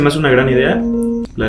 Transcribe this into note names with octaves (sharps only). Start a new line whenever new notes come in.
D#5
A#3
A#4
A#3
A#4